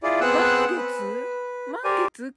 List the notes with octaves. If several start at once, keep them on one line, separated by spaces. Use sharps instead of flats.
E4 F4 G#4 D5
B3 C4 G#4 F#5 E6 F#6
B4
G4 A#4 C5 D5 G#5